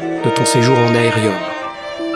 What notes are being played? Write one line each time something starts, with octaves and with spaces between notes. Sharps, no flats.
D#4 A#4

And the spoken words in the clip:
de ton séjour en aérium.